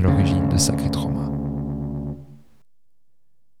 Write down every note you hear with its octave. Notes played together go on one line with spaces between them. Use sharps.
D2 C#3